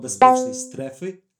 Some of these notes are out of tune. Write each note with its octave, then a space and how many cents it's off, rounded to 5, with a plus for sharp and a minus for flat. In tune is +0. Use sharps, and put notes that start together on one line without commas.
C4 -45